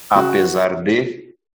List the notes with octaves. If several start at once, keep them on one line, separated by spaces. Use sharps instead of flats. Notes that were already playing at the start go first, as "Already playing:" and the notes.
C#3 F#4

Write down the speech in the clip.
Apesar de,